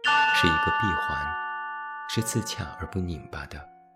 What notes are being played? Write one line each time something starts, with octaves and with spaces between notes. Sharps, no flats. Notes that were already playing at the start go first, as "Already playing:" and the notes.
A5 D6 F#6 A6 F7 G7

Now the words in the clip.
是一个闭环，是自洽而不拧巴的，